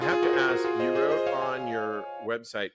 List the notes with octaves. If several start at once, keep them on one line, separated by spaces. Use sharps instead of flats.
F4 G#4
F4 G#4
F#4 A#4
G#4 C5
F#4 A#4
F4 G#4
C5 D#5
G#4 C5
C5 D#5
C#5 F5
G#5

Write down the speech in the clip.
have to ask you wrote on your website